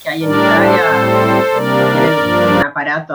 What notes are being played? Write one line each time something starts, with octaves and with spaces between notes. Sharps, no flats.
A2 G3 D4 A#4 D5
A4 C5
A2 G3 C4
C3 G3 A#3 D4 A#4 D5
G2 F3 A#3 D4